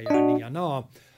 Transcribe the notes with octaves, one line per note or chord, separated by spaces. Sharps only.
D4 F#4 D#5